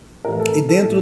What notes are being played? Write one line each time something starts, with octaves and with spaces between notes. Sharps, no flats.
A2 E3 A#4
A4
A4
A2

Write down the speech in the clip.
e dentro